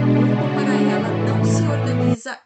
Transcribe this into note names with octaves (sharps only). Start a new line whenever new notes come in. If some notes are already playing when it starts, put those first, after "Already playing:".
Already playing: B2 G#3 D4
C#3 G#3 D4 F#4
A2 E3 A3
A2 E3 B3